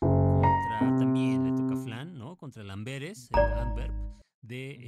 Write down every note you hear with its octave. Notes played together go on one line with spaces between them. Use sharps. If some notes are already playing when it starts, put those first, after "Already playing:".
F#1
A#5
C3
G#1 D#4 D5 A#5